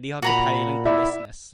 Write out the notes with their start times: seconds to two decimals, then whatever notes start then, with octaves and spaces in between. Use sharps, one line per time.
0.22 A#2 F#4 A#5 B5
0.85 E4 D5 E5